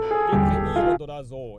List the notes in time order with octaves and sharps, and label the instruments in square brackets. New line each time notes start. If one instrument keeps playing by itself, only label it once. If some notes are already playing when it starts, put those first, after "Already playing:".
Already playing: [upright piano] A4
G#4
[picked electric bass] D#2 D3 G3 [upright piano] G4
[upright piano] F4